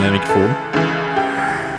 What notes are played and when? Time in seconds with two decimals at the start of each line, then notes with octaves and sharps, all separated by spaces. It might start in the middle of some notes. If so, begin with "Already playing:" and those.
Already playing: C#2 C#3 E3 B4
0.29 A4
0.73 C#2 C#3 E3
1.16 G4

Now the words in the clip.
eh, mikrofonen?